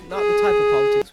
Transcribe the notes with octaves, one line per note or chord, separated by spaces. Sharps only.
G#4